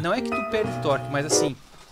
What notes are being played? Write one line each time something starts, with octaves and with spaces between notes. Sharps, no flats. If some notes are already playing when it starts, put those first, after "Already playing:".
A#3 G4
E5 D#6 D#7
A3 A#4
B1
D#4 F#4 G#4 A#4 B4 D5